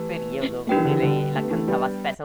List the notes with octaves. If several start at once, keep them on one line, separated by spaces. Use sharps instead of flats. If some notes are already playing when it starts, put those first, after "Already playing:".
Already playing: E3 A3 G4
G3 D4 G4 B4 G5
E3
D3
E3
D3 G3
A3
B3
E3 A3
G3 B3